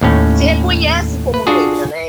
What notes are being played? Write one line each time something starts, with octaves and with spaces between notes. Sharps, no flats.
D#2 A2 C#4
B4
D4 F4 F#4 G#4